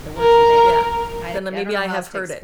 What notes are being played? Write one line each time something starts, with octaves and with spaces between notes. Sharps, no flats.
A#4